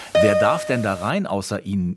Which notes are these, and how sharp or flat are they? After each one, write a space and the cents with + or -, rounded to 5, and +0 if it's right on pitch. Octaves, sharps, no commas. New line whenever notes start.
D#5 -20